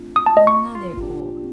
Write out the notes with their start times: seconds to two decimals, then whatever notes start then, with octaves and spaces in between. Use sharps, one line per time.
0.16 D#6
0.26 A5
0.37 D#5
0.47 C#6